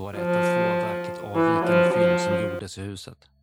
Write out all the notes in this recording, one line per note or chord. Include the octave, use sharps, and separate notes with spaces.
F3
E3
F3
F3